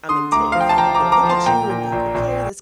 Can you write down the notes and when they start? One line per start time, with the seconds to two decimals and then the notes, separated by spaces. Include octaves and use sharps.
0.09 D3 C6 D#6
0.32 D2 A#5 D6
0.52 F3 F5
0.61 G5
0.69 A5
0.78 F3 G5 A#5
0.94 A#5 D6
1.01 F3
1.12 A#5 D6
1.23 F3
1.29 A5 C6
1.46 A#2 G5 A#5
1.69 A#2
1.92 A#1
2.15 A#1